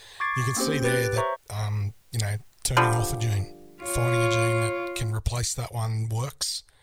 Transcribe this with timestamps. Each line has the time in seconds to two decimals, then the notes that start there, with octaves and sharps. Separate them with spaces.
0.20 C#6 D6 G#6 A6 C7 D7
0.56 A#3 C4 C#4 G4 C5
0.84 G4 B4 F#6 A6 D7
1.16 C5 C#5 E5 A#5 C#6
2.77 D3 F3 G3
3.84 F4 C#5